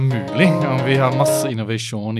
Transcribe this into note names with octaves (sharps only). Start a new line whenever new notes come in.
C#3
D#4
F3
C#3
C#3
C#3
D#4
C#3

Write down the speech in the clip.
mulig? Vi har masse innovasjon